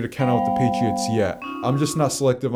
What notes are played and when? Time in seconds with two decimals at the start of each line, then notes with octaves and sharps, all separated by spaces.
0.19 G3 B3 C5 F5 G5 B5
1.42 C#4 D#4 F4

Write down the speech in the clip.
to count out the Patriots yet. I'm just not selective